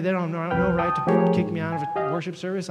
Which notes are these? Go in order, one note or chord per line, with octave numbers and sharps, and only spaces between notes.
C2 F2 B4 G5 F6
G5 A5 D#6
F3 A3 G4 G#4 A#4 C#5
G#2
G#5
G4 D#5 F5